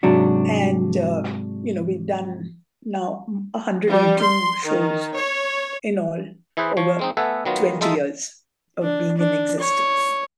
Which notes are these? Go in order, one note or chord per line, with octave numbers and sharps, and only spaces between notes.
G#2 C3 F#3 D4 F#4
G3
C6
D#3
C#5
E3 E4 G#4 B4 C5
F3 C#5
G#3 C4 D#4
A3 B3 A4 E5 F#5 G#5
D#3 F#3 B3 F4
G#3 D#4 F4 A4 E5
D4
D4
C#5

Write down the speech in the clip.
And uh, you know, we've done now 102 shows in all over 20 years of being in existence.